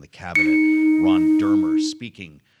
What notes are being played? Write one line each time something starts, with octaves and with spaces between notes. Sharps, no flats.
D#4 C#7